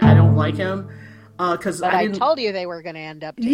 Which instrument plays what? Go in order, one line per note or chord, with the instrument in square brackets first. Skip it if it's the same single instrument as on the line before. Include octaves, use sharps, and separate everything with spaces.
[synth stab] G#2 D3 A3